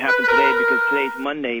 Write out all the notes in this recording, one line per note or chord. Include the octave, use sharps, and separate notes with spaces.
B4
B4
A#4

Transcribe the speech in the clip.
happen today because today's Monday.